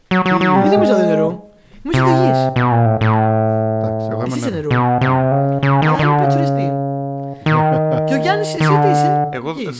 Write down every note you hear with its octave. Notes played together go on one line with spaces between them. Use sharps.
F#3
F#3
F#3
G3
G#3
C3
B2
A#2
A2
A2
B2
C3
C#3
C#3
D#3
D#3
D3
C#3
D#3
D#3
D3